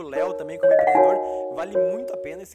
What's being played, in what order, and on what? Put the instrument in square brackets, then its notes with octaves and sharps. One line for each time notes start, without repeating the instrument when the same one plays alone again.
[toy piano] D#4 A#4 C#5
C#5
D#5
F5
F#5
D#4 F#4 A#4 C#5 F5 G#5
F#4 A#4 C#5